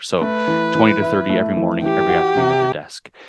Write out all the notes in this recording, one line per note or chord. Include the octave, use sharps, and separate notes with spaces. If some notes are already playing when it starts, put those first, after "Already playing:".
A3 B4
E3
E3
E4
A3
E3
E3 G4
F#4
C3